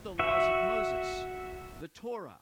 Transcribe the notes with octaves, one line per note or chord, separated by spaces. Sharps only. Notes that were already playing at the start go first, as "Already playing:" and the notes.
F#4 E5